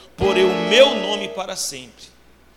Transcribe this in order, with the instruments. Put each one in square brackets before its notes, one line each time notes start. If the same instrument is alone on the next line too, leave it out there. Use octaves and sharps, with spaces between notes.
[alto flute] A3 [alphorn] D4 [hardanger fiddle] G#4 E5 [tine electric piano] A#4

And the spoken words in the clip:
porei o meu nome para sempre.